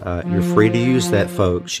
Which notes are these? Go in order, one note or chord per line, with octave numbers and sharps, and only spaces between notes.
F3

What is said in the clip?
Uh, you're free to use that, folks.